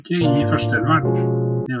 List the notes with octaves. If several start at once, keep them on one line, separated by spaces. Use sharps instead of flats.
B2 A#3 D4 F4
G#2
A2
A#2
B2 F3 G#3 C#4 F#4